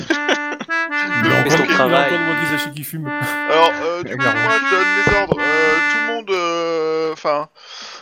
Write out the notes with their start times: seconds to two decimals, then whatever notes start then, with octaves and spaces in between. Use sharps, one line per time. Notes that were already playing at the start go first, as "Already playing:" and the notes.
0.11 D4
0.70 E4
0.90 D4
1.09 D4
1.22 E4
1.28 D4
1.48 D4
1.68 C#4
1.86 D4
3.02 D4
4.19 C#4
4.34 D4
4.48 C#4
4.63 C#4
4.78 D4
5.36 D4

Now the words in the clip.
Bon, ok. il a Travail. encore de Wakizashi qui fume. Alors, euh, du coup, Clairement. moi, je donne mes ordres. Euh, tout le monde, euh, enfin,